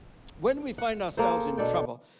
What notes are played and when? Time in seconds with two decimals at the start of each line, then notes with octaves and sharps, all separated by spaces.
0.78 F#5
1.17 A#3 G#4 A4 C5
1.57 B2 D4 A4 G5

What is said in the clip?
when we find ourselves in trouble,